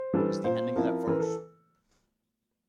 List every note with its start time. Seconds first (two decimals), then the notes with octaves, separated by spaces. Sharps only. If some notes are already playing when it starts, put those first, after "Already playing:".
Already playing: C5
0.14 E3 G3 D4 A4
0.44 A#2 C5
0.76 F3 C4 E4 A#4
1.07 E3 A#4
1.20 A4